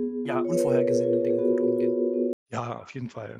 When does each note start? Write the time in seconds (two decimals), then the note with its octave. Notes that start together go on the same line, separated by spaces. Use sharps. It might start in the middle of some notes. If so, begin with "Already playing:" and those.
Already playing: B3 G#4
0.25 F4
0.45 C#5
0.54 B4
0.62 B3 A#4
0.88 G#4
1.01 F4
1.13 G#4
1.30 G#4
1.38 B3 F#4
1.76 F4
2.14 B3